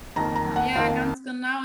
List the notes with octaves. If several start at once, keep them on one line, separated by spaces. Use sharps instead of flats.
F2 D#3 A#3 A#5
A#5
F#5
F2 D#3 A#3 F5